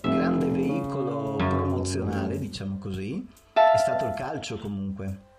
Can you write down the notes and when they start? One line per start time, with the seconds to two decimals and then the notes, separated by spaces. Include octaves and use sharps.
0.04 F1 E5
0.69 C#3
1.39 F#2
2.03 A1
3.56 E5 F5 A5